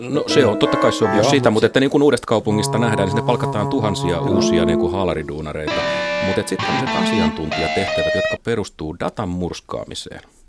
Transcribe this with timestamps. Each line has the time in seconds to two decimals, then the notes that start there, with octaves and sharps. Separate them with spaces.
0.15 B4
0.28 D#4 A#4 B4 E5
0.63 C#4 D4 C5
1.02 E4 G4 A4
2.40 C#3
4.30 A3 F4
5.68 E4 D5
6.59 A2 G4
6.87 A3
7.52 D#5 F5
7.88 D#5